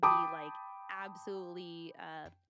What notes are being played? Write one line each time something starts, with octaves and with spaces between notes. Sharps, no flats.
G5 A5 B5 D6 D#6